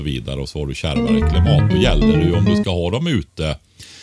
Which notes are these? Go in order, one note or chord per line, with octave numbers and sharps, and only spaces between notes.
A#3
A3
D#2
E2
D3
G#2
F#3
D#1
A3
D#3
G#2
G#3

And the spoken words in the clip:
vidare och så har du kärvare klimat. Då gäller det ju om du ska ha dem ute